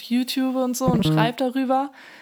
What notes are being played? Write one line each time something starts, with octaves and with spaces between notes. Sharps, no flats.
F3
E3
G3
D#3